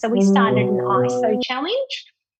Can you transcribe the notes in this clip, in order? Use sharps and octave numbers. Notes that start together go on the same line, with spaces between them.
G3
B2
B3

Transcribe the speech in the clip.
So we started an ISO challenge.